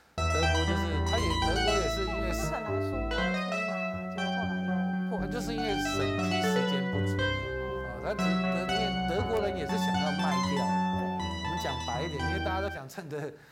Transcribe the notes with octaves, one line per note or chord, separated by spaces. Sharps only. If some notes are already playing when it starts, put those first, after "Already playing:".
E2 E5
E5
E2 G5
B5
G3
E2
B5
A1 C6
B5
A1 G5
F#5
A1 E5
A1
A1
D#3
G2
A1
B4
F#3 C5
D#5
F#3
E5
F#3 E5
F#2
F#3 G5
F#2
F#3
F#3
G1
G1
F#5
G1 G5
E5
G2
D#5
F#3 E5
F#5
F#3 A4
B4
F#3
G2
C2 C5
C2
C2
C2
F#3 E5
F#3
C2 F#5
C2
F#2
F#2
F#3 A5
A5
F#2 F#5
G5
F#3 A5
C6
F#2 B5
A5
F#3
F#2
E2 B5
B5
E2 A5
B5
E2 A5
B5
D#3
E2 G5
E2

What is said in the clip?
德国就是，他也德国也是因为，不是本来说 OK 嘛，结果后来又破。他就是因为审批时间不足了，哦，他只是德，因为德国人也是想要卖掉的。对，我们讲白一点，因为大家都想趁着